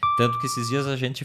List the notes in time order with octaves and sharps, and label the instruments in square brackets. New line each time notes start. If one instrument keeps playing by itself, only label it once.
[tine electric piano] D6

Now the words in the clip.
Tanto que esses dias a gente